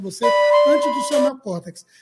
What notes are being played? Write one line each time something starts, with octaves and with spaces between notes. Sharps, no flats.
D5 B5
C6
B5
D5